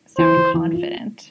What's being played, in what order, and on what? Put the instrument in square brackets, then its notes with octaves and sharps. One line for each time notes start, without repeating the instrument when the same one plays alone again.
[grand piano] E3 [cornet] C5
[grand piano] E3
E3
F4